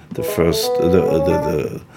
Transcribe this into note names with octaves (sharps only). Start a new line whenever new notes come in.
E3
G#3
G#3
A3
B3
B3
C#4
C#4
D4
D4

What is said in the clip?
the first, the, the, the